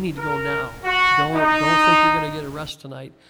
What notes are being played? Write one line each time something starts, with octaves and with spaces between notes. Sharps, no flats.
A#4
F#4
D#4